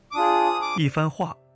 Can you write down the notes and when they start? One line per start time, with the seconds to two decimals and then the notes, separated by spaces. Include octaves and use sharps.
0.11 D6
0.15 D4 F4 G#4 D#6
0.62 D6